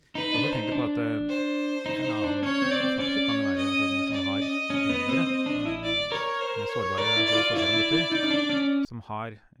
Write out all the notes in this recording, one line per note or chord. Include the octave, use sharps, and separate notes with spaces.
D#4 B4
D4
C5
D#4
D4
C5
D#4
D#4
D4
C#4 C#5
C4
D5
C4
C#4 D5
C#5
D#5
D5
D#5
C#4
B3
C4
C4
D4
E4
D5
A#4 C#5
C5
C#5
A#4 D5
E4
D5
F4
E4 D5
E4
E4
D#4
C#4
D4
C#4